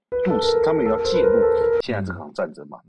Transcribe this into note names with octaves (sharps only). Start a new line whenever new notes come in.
B4
A4
A#4
A4
A4
A#4
C5
B4
A#4
A4
A#4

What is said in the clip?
入侵，他没有要介入现在这场战争嘛？